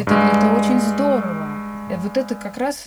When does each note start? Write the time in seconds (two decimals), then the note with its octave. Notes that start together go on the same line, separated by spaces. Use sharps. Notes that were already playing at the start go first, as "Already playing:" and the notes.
0.07 G2 G#3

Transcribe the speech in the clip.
это, это очень здорово. И вот это как раз